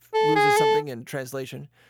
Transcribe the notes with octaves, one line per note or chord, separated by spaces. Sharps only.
A4
G#4
A4